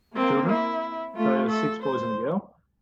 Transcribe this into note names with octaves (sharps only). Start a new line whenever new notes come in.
A#3 C4
E4
A3 F4
A4
C5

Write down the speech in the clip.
children. So there were six boys and a girl,